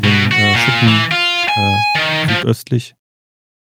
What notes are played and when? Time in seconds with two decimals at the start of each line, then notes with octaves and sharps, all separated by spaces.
0.04 B2
0.31 F#4
0.54 A#2
0.88 E3
1.12 F4
1.48 G#5
1.95 D#3
2.29 F3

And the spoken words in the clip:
dem, äh, Schuppen, äh, südöstlich.